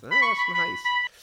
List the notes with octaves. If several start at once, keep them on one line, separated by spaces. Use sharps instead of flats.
B5
C#6
B5
B5
B5